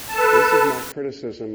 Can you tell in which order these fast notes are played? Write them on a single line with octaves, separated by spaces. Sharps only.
A5 A4 B4